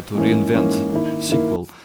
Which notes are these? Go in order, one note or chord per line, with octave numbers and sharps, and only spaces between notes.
G#2 E3 A#3 C#4
G#2 E3 A#3 C#4
D#3 A#3 E4
D#3 A#3 E4